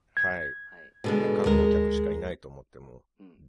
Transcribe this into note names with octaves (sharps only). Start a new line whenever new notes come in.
G#6
B2 D3 G#3
D2 G#3 A#4